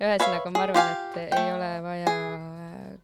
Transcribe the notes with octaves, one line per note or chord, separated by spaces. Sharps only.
B4 C#5 E5 F5
G#4
F4 G4 F5 G#5
A3 G5
G#4